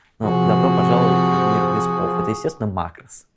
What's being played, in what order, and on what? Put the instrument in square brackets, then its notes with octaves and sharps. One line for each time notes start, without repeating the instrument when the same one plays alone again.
[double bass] C3 [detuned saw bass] F3 [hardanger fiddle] F#4 [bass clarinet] G#4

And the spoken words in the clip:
Ну, добро пожаловать в мир лиспов. Это, естественно, макрос.